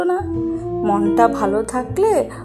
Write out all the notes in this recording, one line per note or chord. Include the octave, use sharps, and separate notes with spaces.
E4
F4
E4
C#4